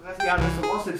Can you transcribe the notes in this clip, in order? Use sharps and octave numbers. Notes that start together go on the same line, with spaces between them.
G5
C2 E3
G#4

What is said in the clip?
Rest- ja, Restaurants sind